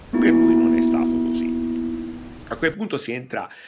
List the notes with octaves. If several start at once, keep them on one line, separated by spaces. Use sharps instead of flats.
A#3 B3 D#4 E4 F#4